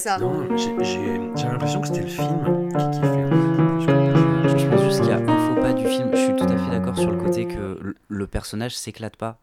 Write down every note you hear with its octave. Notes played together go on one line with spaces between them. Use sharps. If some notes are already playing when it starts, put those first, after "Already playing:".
F#3
A#3
F#3
A#3
D3
D3
F3
D3
F3
D3
C#3
E3
E3
C#3
E3
C#3
G3
A#2
D#4
C4
C4
C4
F#2
F#2
F3
F3